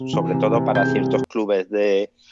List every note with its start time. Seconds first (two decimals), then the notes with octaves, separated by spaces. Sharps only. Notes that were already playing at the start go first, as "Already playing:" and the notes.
Already playing: C3
0.13 E3
0.34 C3
0.54 C3
0.75 C3 G6
0.96 G3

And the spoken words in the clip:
Sobre todo para ciertos clubes de